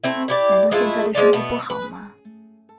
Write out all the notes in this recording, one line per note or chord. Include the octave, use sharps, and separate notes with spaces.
A3 C4 E4
E4 G4 D5
G#3 A3 E4 F4
F3 G#3 F4 D5
B2 A3 B3
B4